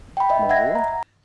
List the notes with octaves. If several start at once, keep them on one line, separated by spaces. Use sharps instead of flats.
G5 B5
D#5 E5 G5
E5 F#5 G#6 A#6
A#5